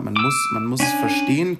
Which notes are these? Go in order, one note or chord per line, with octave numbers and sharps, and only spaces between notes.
D6 E6
C#4 D4 G#5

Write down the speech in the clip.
man muss, man muss es verstehen